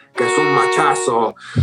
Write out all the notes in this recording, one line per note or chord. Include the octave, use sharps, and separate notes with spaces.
F#4 A#4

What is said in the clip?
que es un machazo